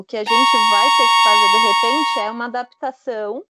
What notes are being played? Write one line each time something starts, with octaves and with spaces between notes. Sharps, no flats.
A#5 C#6